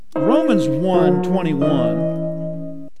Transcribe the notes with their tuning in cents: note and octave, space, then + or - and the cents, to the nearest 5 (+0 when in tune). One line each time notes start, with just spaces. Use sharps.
D#4 +45 C5 +0
F#3 -40 A#4 +0
E3 +0 C#4 +0 D#5 +0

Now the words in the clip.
Romans 1 21